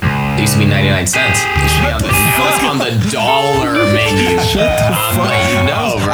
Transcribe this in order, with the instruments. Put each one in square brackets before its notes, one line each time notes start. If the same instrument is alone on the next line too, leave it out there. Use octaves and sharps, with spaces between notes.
[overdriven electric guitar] C#2
G4 G#4
G4 G#5
A4
D5
A4
D#5
C5
C#5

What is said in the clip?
They used to be 99 cents. They used to be on the, now it's on the dollar menu. I'm letting you know, bro.